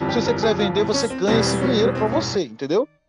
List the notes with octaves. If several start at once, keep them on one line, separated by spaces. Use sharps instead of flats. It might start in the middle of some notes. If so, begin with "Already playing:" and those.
Already playing: G1 F2 E3 G3
G4
A#4
G#4
F4
E4
C#4
C4
E1 E2 E3 G3 C4
C4
C#4
C4
C4
C#4